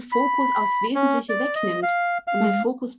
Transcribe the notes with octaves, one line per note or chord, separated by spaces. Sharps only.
B5
C#4
D5
D#5
F5
F5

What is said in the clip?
Fokus aufs Wesentliche wegnimmt. Und mhm. der Fokus